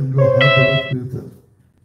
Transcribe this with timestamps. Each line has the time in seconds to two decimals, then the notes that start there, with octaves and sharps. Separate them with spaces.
0.18 C5 C#5
0.42 E5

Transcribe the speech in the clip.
אם לא הבולט ביותר.